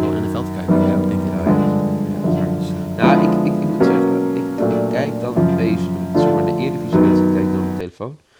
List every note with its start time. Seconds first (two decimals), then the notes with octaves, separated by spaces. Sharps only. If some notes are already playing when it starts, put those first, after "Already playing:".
Already playing: F#2 D#3 F#3
0.68 F#2 D#3 G3 B3
1.46 G2 D3 F3 G#3
2.24 F#2 D3 F3
3.02 D3 F3 G#3 B3 E4
3.80 B2 F#3 A#3 C#4
4.58 A#2 F#3 A3 D4
5.36 F#2 C#3 F3
6.14 D3 F3 A3 D4 F4
6.92 F#2 D#3 F#3 B3 D#4